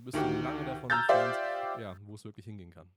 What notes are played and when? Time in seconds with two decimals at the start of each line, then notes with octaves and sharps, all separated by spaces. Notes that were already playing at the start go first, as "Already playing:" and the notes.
0.13 D2 D#3 F#4 G4
0.90 A#5 E6 F6 G6 A6
1.09 F4 G4 C5 D5 E5 F5